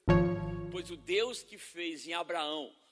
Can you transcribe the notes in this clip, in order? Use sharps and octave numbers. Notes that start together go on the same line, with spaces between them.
G#1 F3 C#5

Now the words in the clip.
Pois o Deus que fez em Abraão,